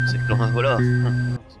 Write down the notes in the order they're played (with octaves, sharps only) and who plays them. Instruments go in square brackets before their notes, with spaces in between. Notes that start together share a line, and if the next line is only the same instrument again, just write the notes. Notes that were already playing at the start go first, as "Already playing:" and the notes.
Already playing: [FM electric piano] B2 G6
B2
B2